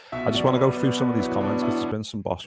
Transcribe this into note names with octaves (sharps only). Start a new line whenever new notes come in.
B2 E5
F#3 D5
B2 B4
B3 D5
B2 B4
F#3 E4
B2 D4
B3 E4